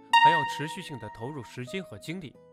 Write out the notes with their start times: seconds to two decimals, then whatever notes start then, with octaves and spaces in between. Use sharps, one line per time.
0.13 A#5